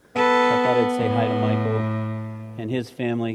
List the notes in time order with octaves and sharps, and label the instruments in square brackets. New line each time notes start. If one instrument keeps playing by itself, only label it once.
[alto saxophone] B3 [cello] A4 B4
[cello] A2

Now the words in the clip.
So I thought I'd say hi to Michael and his family.